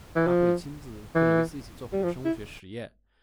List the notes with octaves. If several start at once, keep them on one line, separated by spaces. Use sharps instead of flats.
E3
F3
E3
G3
F3
E4